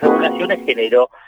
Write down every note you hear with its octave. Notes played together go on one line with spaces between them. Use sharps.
A#3 C4 F4 F#4 G#4 B4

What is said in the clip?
regulaciones generó